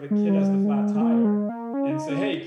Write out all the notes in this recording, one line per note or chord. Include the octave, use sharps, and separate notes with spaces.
G#3
G3
G#3
G#3
A#3
G#3
A#3
C#4
D#4
C#4